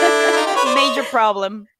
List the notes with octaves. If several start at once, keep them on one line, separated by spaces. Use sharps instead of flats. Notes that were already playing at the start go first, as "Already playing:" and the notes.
Already playing: D4 E4 A4
E4
D#4 F4
F4 G4
B4 C#5
C5 D5
C#5 D#5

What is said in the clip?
major problem.